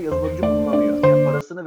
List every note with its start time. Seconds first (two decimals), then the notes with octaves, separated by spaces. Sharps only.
0.11 E2 C5
0.42 A3 D5
0.73 D4 D5
1.03 D3 C5